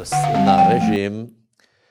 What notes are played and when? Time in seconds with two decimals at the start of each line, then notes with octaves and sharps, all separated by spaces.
0.12 D3 F#5
0.24 F5
0.35 G3 C4 F5
0.47 G5
0.58 F3 G5
0.81 A3